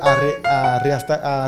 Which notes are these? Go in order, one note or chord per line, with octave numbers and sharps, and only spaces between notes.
C#5
F5
F#5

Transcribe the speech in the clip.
a,